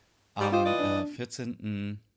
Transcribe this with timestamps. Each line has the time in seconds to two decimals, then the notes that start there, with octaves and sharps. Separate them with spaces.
0.40 G3
0.52 F4 G4 C5 D#5
0.65 E3 D5 D#5
0.79 D4